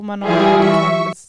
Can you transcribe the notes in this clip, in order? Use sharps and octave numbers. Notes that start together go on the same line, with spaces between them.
E3 G3 E4 F4 G4 G#4
E5 C#6